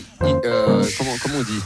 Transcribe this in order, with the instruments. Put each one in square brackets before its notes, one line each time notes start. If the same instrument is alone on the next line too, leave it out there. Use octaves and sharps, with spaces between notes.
[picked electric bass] F2 D#3 A#3 C#4 [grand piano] C5
[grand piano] C5
[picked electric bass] C#3 G3 A#3 C#4 [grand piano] A#4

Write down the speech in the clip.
euh, comment, comment on dit?